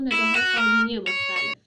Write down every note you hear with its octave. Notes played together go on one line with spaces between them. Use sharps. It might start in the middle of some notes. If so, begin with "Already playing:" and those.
E4
F#4
A#4
C#5
C#5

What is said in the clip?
نگاه های قانونی مختلف